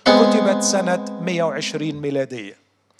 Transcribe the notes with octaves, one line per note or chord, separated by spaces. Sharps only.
G#3 B3 C4 F#5 C6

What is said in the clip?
كتبت سنة 120 ميلادية.